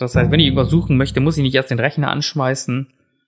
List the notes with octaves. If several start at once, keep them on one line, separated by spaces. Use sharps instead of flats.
C2 G#2 D#3 F3